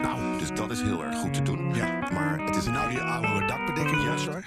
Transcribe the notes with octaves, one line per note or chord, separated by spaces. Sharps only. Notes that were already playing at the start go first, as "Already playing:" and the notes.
Already playing: B3 D#4
F#3
F#3
B3
A#3
C#3
F3
B3 E4
C#4
D#3 D4
G3 D#4
A#3 G#4
E3 F#4
G3 A4
A4
B3 A#4
D3
C5
B4
F#3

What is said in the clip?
Nou. Dus dat is heel erg goed te doen. Ja. Maar het is een Nou, hele- die oude dakbedekking Juist, rotzooi.